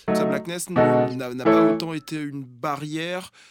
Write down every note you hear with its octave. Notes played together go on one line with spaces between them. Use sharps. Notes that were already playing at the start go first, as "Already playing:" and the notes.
F#3 A3 D#4
B2 G#3 D#4 F#4 A4
E3 A3 E4 A4 C#5